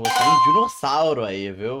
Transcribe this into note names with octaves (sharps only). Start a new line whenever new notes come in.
G5
C6
F#5
C6